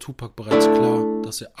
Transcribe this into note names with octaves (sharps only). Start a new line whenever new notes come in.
A3 D4 E4 A4